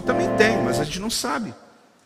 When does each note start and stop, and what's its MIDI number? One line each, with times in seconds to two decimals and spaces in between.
0.01 0.81 46
0.01 0.81 55
0.01 0.81 57
0.01 0.81 60
0.01 0.81 65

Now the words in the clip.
Eu também tenho, mas a gente não sabe.